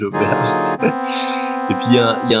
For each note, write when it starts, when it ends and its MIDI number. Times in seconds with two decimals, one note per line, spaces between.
0.13 0.74 50
0.13 0.74 54
0.13 0.74 58
0.13 0.74 63
0.13 0.74 65
0.13 0.74 68
0.79 2.32 59
0.79 2.32 60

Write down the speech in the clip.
l'auberge. et puis, il y, a,